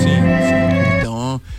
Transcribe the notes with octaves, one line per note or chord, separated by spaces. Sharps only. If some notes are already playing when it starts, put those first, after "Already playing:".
Already playing: G2 F3 C4
E5
C#5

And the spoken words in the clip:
Sim, sim. Então,